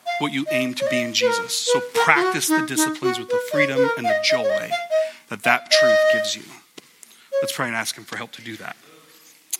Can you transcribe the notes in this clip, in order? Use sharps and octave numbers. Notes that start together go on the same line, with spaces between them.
F5
D#5
C#5
D#5
B4
A#4
B4
A#4
F4
F#4
D#4
D#4
F#4
B4
D#5
C#5
B4
A#4
F5
D#5
D#5
C#5
D#5
F5
D#5
F5
D#5
C#5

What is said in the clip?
what you aim to be in Jesus. So practice the disciplines with the freedom and the joy that that truth gives you. Let's pray and ask Him for help to do that.